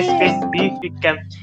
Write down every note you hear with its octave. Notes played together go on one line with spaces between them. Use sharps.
F2 G5
D3 G3 C4 E4
F2
D3 G3 C4 E4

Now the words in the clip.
específica.